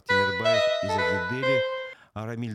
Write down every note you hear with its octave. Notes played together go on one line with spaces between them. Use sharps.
B4
E5
D#5
A4
B4
C5